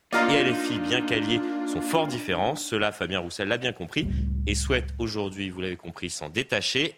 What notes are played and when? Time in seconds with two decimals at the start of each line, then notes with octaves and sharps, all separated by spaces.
0.13 A#3 D4 D#4 F4 D5 F5 A#5
4.02 C#2 F#2 A2 G3